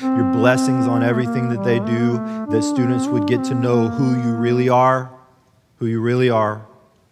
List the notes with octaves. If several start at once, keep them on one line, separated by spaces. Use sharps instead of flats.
C4
A3
A#3
G3
A3
A#3
A3
D4
C4
D4
D4
C4
A#3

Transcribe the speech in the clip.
your blessings on everything that they do, that students would get to know who you really are, who you really are,